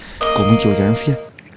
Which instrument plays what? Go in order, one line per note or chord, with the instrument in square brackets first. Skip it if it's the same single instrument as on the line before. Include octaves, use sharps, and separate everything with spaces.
[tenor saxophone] A#3 [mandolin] D#5